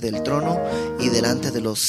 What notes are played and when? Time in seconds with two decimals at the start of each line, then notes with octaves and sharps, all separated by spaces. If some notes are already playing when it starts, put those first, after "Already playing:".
0.13 D#2 D#5
0.28 D#5
0.42 D#3 G#3 F5
0.56 C#5
0.70 D#2 A#4
0.99 D#3 F#3 B3
1.27 G#2